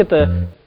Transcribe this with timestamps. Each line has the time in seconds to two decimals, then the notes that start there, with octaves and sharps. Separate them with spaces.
0.20 F2